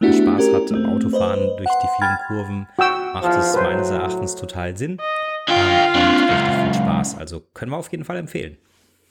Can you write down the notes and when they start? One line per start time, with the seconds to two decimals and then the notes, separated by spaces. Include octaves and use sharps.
0.01 A3 B3 D4 E4 F#4 G4
0.38 C#4 G4 A#4
0.71 A3 C4
1.13 B4 C5 D#5
1.66 F#5 C6
2.01 G5 B5 F6 G#6 A6
2.79 F#4 G5 E6
3.21 E2 F3
3.54 A2 F#3 B4 C5
5.00 D#5
5.48 D3 F4 F5 G5
5.95 C4 D4
6.29 C#2 F#2